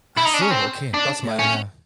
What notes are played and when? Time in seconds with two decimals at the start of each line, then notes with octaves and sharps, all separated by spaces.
0.17 E4
0.25 D#4
0.34 D4
0.41 C#4
0.51 C4
0.94 D4
1.39 C#4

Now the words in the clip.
Ach so, okay. Das meine Ja, ich. ja.